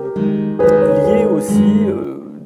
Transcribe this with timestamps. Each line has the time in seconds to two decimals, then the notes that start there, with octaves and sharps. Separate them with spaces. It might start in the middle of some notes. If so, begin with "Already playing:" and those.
Already playing: G4 A#4
0.16 D#3 G#3 D#4
0.59 D#3 G#3 D#4 G#4 B4
0.81 A#4 C#5
1.04 D#3 G#3 D#4 G#4 B4
1.48 G2 D#3 G#3